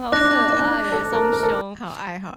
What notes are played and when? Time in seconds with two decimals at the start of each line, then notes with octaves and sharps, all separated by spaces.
0.12 D4 D6 F#6 A#6
0.53 D4
0.92 A4
1.13 A#4
1.33 A#4
1.43 A4